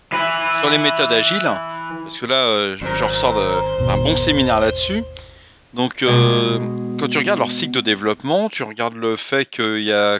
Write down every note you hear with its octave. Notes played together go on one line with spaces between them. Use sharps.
E3 B4
G#1 A#2 F#3 C#4 A#4 C5
G#1 E2 B2
B2 G#3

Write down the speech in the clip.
Sur les méthodes agiles, parce que là, euh, je ressors d'un bon séminaire là-dessus. Donc, quand tu regardes leur cycle de développement, tu regardes le fait qu'il y a